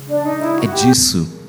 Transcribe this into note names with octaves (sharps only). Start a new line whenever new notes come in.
D4
D#4
E4
F#4
G4